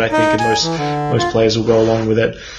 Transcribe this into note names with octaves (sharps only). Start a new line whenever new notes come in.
D#4
G#5
E3
D3
F4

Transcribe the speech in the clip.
I think, and most most players will go along with it.